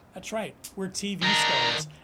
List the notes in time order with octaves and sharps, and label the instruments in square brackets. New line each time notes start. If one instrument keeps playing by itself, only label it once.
[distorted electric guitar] D#3 D4 [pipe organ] A#5